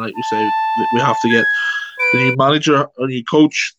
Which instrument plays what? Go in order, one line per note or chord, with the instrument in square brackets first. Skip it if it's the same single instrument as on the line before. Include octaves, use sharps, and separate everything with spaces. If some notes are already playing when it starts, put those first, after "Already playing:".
[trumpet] A5
[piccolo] G#6
[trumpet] B4 [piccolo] D7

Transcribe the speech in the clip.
like you say, we have to get the new manager, a new coach.